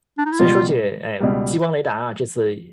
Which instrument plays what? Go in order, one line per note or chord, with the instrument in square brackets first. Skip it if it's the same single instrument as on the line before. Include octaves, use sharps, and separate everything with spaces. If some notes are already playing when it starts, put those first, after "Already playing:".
[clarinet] D4
D#4
E4
[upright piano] C#2 B2 G3 [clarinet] F4
[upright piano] C#2 B2 G3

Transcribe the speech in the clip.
所以说起哎，激光雷达啊，这次